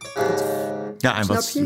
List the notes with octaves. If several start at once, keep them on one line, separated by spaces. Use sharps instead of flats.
C#5 D6
D#2 G#2 C#3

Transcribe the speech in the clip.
Dat, Ja, en, wat, je?